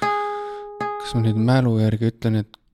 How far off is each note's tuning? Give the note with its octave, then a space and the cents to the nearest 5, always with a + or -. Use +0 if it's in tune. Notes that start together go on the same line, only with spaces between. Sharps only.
G#4 -10
G#4 -5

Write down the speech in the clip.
kas ma nüüd mälu järgi ütlen, et